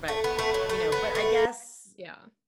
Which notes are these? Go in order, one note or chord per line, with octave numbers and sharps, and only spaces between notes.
A3
B3
A3
F#3
A3
B3
A3